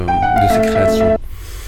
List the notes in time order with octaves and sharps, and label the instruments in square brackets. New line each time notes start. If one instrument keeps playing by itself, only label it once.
[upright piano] G5
F#5
F5
[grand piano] A3 [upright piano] E5
[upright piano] E5
[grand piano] A3
[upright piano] E5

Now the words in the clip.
de ses créations.